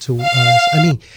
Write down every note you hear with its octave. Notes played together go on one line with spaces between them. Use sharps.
F5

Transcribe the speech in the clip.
to us? I mean,